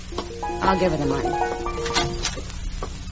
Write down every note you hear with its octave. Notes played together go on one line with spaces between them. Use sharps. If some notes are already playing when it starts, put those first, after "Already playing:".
F4
A#4
G#5 B5
F4
A#4 G#5 B5
F4
A#4
F4 F#5
G#5
A#4 F#5 A#5
F4
A#5 D6
A#4
A#5 D6
F4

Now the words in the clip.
I'll give her the money.